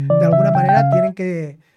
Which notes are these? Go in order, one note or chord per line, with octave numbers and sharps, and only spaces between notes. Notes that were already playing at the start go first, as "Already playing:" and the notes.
Already playing: C#3
E3 D5
C#3 E5
C#3 G5
G5
C#3 F5
E5